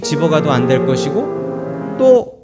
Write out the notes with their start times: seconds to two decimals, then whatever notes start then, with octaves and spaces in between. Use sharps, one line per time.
0.02 A#3 A#4
0.17 F3 A#4
0.32 A#2 A4
0.47 F3 G#4
0.59 G4
0.62 F3
0.70 C#5
0.77 A#2 A4
0.91 C4 G4
1.06 C4 G4
1.21 E3 B4
1.36 C#3 C5
1.51 C4
1.59 C#5
1.67 C#3
1.81 G#3
1.96 G#3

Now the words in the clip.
집어가도 안될 것이고 또